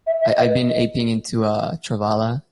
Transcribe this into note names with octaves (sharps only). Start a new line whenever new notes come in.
E5
E5
D#5
B4
D#5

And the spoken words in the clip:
I, I've been aping into uh Travala.